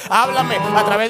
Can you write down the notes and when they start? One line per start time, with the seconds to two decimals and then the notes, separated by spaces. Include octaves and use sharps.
0.24 G3
0.38 E3
0.51 G3
0.64 G#3
0.77 A#3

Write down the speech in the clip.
háblame a través